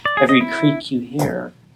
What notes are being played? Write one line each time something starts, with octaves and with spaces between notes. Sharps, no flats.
D5
G#4
D#5
E4